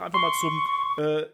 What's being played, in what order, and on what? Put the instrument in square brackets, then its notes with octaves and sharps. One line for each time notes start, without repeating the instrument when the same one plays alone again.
[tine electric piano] C6 [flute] C#6